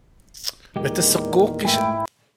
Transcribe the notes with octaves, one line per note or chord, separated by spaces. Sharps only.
E2 A#2 D#3 G#3 G4
G#2 A3 E4 B4 G5 G#5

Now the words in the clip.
wenn das so guckst,